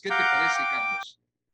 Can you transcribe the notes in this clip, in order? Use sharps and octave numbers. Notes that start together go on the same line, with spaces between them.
F5 F#5 A#5 D6 G6
G5 D6